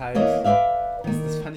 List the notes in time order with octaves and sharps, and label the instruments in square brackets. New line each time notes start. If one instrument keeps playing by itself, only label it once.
[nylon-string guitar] E2 E3 A#3 C#5 D#5
B4 C5 D5 E5 F5
D#3 A#3